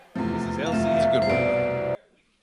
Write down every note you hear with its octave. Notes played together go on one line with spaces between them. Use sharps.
F1 E2 C3 F3
F5
F1 E2 C3 F3 E5
C5
C2 B2 B3 D5